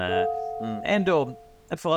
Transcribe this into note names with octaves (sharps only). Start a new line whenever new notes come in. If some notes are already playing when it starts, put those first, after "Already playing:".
A4 F5 F#5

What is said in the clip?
eh, Mm. ändå för